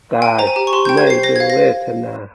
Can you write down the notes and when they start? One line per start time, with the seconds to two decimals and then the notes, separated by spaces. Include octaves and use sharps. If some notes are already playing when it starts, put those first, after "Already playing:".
0.22 G5 G#5
0.39 C5 A#5
0.47 G#5
0.56 G4
0.67 C#6
0.73 G4 C6
0.85 G6
0.89 G5
0.97 G#6
1.07 C5 C7
1.23 C5 A#6
1.36 G#6
1.40 F5
1.50 A#6